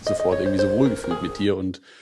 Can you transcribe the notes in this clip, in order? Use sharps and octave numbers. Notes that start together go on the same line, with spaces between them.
D#5
D#5
C#5
C5
C5
A#4
A#4
G#4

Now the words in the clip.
sofort irgendwie so wohl gefühlt mit dir und